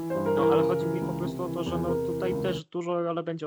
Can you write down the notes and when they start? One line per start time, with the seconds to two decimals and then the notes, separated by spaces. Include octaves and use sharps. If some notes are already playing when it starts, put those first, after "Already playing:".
Already playing: E3
0.10 C5
0.15 G2
0.26 A#4
0.37 E3
0.42 A#4
0.58 C#3
0.81 E3
1.02 C#2
1.24 C3
1.45 E3
1.66 E2
1.74 G#4
1.88 C3 A#4
2.09 E3
2.20 A#4
2.31 C#2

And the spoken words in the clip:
No, ale chodzi mi po prostu o to, że no tutaj też dużo rolę będzie